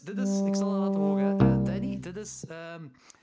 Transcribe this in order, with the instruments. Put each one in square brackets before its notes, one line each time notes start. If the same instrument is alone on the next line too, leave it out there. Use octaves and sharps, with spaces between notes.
[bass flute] G3
[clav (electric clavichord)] C2 A#3